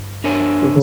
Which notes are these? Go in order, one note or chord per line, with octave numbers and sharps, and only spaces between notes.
D4 A#4 C5 C#5 G#5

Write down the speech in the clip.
すごい。